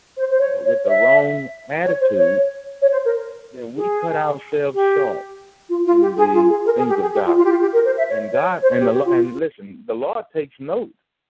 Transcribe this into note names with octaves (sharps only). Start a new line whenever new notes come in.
C5
C5
C#5
C#5
C#5
E5
C#5
C5
C#5
C#5
C5
A#4
G#4
G4
F4
F4
G4
G#4
F4
G#4
A#4
G#4
G4
G#4
G4
F4
F4
G4
F4
G4
A#4
C5
E5
C#5
C#5
C5
C#5
G4
G4
F4